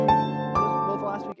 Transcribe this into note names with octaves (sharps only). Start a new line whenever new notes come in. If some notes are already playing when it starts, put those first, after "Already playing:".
Already playing: D3 A3 C5
A5
D6